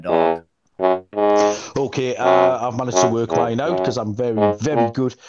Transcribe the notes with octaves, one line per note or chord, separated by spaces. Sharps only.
E2
F#2
G#2
F#2
F#2
E2
F#2
G#2
A#2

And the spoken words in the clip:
dog. Okay, uh, I've managed to work mine out because I'm very, very good.